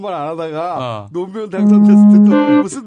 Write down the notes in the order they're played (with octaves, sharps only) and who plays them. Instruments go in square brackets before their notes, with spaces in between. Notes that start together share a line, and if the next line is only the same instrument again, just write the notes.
[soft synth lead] G#3
[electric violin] D4 [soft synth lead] C5